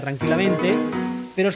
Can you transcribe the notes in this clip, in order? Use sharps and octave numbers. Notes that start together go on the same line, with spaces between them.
B2 D#3
D#3 G#3
B3
D#3 G#3
F#3 B3